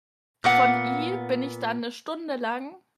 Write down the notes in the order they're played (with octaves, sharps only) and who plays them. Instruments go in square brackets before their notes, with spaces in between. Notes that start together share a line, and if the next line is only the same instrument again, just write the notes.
[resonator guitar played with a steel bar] A#2 B3 F#5